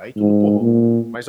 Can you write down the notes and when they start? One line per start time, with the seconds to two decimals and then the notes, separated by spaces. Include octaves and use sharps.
0.17 G#2
0.60 A#2